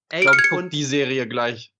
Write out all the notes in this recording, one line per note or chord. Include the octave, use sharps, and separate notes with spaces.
D7
F6
C#7
G#6
C#7